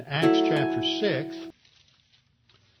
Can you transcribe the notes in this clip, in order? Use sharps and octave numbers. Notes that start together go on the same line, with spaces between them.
F#3 A3 E4
G#5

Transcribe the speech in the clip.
Acts chapter six,